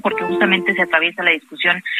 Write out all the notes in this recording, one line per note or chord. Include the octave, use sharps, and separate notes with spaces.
A4
A5
F4